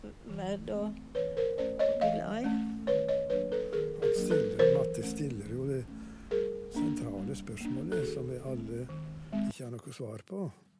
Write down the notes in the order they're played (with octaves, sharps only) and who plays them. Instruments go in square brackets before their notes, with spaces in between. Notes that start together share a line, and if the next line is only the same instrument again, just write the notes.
[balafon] E3
A3 C4
E3 B4 C#5
A#4 C5
A3 C#4 C5 D5
C#5 D#5
E3 D#5 F5
A3 C#4
D#3 B4 C#5
C#5 D#5
F#3 A#3 D4 B4 C#5
A4 B4
D#3 G#4 A#4
G#4 A#4
F#3 A#3 D4
A4 B4
E3 A#4 C5
A3 C#4
E3
A3 C#4
G3 G#4 A#4
A#3 D4
G3
A#3 D4
A4
D#3 F#4 G#4
G#3 C4
D#3
G#3 C4